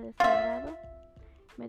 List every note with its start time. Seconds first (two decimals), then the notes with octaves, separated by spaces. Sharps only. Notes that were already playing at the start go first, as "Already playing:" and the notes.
0.20 F4 E5